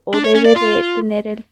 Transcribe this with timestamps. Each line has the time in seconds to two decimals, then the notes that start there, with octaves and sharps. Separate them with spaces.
0.14 D4
0.24 C#5
0.35 C#4
0.45 D5
0.56 F4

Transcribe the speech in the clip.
o debe de tener el